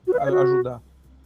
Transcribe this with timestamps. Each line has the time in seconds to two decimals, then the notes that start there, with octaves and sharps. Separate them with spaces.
0.07 F#4
0.13 B4
0.19 F5
0.25 C#5
0.31 F#4